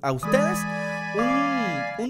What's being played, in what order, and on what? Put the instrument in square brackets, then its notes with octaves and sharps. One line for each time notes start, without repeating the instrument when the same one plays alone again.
[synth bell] E3 G#3 A4 [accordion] D5 G#5 B5 [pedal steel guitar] D#6
[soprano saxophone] F5 [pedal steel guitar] D6